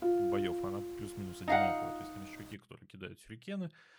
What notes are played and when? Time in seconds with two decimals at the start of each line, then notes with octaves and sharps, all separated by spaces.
0.02 F4
1.48 D#4 F5 F#5